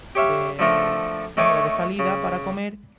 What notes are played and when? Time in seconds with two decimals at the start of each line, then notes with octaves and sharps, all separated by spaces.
0.15 G4 C#5 E5 F5
0.59 D3 F3 A3 A#4
1.37 D#3 A3 C#5 G#5 D6
1.99 C#3